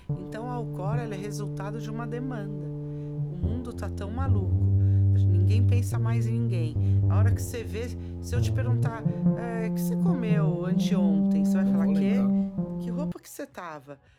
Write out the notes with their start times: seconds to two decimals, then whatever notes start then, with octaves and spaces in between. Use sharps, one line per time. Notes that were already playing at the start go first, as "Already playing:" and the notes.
0.09 D3
0.93 D3
3.43 F2
4.25 G2
4.38 F2
4.51 G2
5.92 A#2
6.75 G2
7.03 G2
7.31 F2
8.36 A#2
8.42 A2
8.63 A#2
8.83 D3
9.05 F3
9.26 F3
10.08 F3
10.29 D#3
10.50 F3
10.71 G3
10.81 F3
10.91 G3
12.58 F3